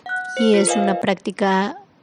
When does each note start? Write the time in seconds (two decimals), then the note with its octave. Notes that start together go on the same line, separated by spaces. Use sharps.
0.06 F#5 F#6
0.37 C5
0.54 F4 C5
0.67 A#4 B4 D#5 F5 G#5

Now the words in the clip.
y es una práctica